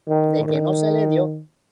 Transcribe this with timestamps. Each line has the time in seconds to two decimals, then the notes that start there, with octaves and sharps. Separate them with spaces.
0.08 D#3
0.45 D#3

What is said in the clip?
De Correcto. que no se le dio,